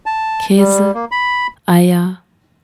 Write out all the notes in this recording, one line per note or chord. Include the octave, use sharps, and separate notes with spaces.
A5
G3
A#3
B5